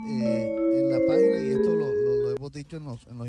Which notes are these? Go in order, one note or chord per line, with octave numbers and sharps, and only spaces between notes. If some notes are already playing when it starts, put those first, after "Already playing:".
Already playing: A3
D5
E4 C#5
E4
C#4 C5
A#4
A3
G4
B3 G#4
B3
F#4